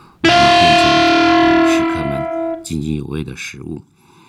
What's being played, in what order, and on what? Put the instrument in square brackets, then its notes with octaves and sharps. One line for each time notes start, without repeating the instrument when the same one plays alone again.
[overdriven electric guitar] E4 F5